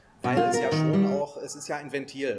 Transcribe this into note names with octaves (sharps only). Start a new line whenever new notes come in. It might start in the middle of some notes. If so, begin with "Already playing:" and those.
B2
F4
A#4
D#3
G3